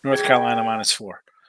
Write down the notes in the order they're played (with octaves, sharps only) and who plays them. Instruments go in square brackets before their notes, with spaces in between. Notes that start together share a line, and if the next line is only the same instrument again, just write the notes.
[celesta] G#4 G#6 [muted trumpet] G5